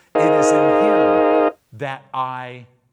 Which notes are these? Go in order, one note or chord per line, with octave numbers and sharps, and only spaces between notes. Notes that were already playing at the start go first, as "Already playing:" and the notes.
D#4 G#4 A#4 C5 D#5 F5